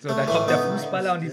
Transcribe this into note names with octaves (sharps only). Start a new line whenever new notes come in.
A3
A2 E3 A3
B3 D#4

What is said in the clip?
So, da kommt der? Fußballer und die Ja.